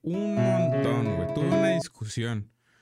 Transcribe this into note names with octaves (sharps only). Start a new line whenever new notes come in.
E4
B2 E5
E5
C#3
A3
C#3 E4
E4
C#3
E4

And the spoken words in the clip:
un montón, güey. Tuve una discusión.